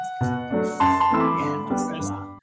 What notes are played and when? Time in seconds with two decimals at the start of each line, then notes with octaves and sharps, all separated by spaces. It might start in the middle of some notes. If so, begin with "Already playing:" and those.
Already playing: F#5
0.21 B2
0.50 F#3 A3 D4
0.80 F#2 A5 C6
1.00 A5 C6
1.10 E3 A3 C4 E4 E6
1.20 B5 D6
1.40 D3
1.70 G3 B3 D4
2.00 G2